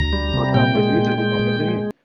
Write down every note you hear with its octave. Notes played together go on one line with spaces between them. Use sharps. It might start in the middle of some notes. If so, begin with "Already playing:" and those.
Already playing: D2 A#5
G3
C3
A#2 G5
G#3
A#2
G#3
A#2
G#3